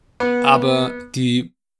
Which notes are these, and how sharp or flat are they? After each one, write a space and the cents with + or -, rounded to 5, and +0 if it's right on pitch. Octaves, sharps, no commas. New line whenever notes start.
B3 -20